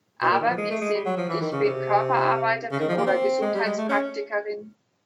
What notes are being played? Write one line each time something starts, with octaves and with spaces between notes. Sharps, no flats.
B2
A#2
D#3
F3
G#3
A3
G#3
G3
F#3
F3
E3
D#3
C#3
C3
C#3
D#3
F3
A#3
C4
G#3
G3
G#3
A3
C#4